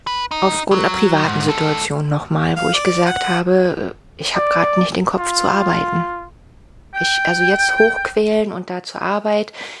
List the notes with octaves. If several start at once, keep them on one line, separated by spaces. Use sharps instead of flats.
B4
D#4
F#3
B1 G#2
G#2 A4
F5
D5
F#5
D5
F4
G5